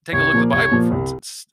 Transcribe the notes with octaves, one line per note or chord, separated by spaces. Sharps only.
C2 C#5
A#2 F3 A#3
C2 C#5
A#2 F3 A#3
C2